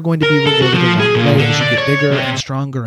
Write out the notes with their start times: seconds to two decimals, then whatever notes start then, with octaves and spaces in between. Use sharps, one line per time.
0.23 A#4
0.46 A4
0.62 F#4
0.73 F3
1.00 G#4
1.16 A#2
1.38 D3
1.60 D5
1.78 C#5
2.11 C3